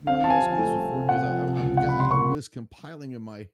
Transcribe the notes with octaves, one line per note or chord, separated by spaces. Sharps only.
C4 F5
C4 A5
G#5
F3
A3
A3
C3
C3 F#5
F3
C3
C#2
F3 F#5
B5
C3
C6
A#3 C#6